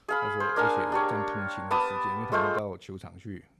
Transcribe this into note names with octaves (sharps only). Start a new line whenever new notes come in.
G#4 F5 B5
C5
A#3 D4 A#4 G#5
D4 G4 C#5
B3 A5 D6 D#6
G#3 A3 F4 C5